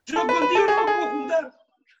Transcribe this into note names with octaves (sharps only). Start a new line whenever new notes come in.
A4
B4
B4
A4
G#4
A4
G#4